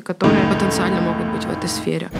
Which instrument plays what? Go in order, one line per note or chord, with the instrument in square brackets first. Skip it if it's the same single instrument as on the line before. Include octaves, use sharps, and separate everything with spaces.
[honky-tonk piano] F1 C#2 A2 D#3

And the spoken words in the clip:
которые потенциально могут быть в этой сфере.